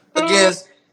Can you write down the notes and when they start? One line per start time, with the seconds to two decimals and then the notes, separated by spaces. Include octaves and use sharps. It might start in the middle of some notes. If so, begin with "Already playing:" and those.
0.16 D#4
0.23 E4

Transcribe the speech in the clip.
against